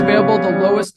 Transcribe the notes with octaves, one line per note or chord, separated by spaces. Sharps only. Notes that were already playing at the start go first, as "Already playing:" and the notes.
Already playing: C#3 G3 B3 C#5
C#3
G3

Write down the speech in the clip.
available. The lowest